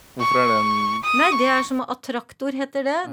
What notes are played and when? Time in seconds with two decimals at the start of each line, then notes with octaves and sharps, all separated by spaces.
0.20 C#6
1.04 D#6
1.32 C#6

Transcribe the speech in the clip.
Hvorfor er det en Nei, det er som attraktor, heter det.